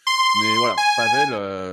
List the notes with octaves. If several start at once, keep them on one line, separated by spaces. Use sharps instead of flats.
C6
G#5